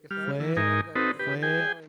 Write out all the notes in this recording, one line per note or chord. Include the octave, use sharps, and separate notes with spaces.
G3 F6
E3
G#2 D#4 A#4 G#5
C4 D#4 F#4 A4 B4
G4 B4
G#4 G5 G#5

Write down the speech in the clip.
que estaba fue, la verga, güey. Fue,